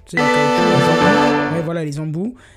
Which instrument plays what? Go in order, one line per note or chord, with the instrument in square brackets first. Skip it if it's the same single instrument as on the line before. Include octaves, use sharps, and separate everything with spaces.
[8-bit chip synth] B3 A4 D5 [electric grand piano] B6
[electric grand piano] F3
G1 D4